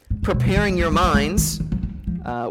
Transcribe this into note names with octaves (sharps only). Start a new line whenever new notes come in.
G#2
G#2
B2
F3
D#3
F3
G#3
G3
G#3
G3
D#3
D#3
F3
G3
F3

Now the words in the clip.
preparing your minds, uh,